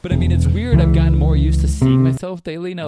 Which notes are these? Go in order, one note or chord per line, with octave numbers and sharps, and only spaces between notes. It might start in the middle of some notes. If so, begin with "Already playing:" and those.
E1
C#2 E3
C3